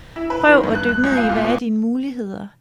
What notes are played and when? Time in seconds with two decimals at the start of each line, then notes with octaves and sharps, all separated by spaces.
0.16 E4
0.30 B4
0.49 D#3
0.64 G2
0.75 F#6
0.89 F#6
1.04 C#2
1.17 F5
1.29 A#2
1.44 B2